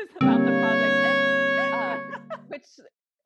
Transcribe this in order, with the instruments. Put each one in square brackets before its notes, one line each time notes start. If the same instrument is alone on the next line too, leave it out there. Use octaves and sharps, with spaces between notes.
[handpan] D3 G3 A#3 [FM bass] C4 [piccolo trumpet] C#5